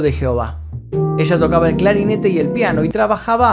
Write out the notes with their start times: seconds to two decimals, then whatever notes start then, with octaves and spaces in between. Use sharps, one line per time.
0.92 D#3 F3 G4 A4
1.37 F#3 B3 D#4 E4
1.65 F3 F#3 A3 C#4 A#4
2.02 F4
2.40 F#3 B4
2.68 C#3 E3 F#3 G#3 A3 C#4